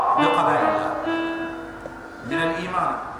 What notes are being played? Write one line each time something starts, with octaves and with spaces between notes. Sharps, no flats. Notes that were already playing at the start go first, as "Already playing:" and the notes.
D4
D#4
E4
E4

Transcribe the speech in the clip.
bi qada'illah. Min al iman.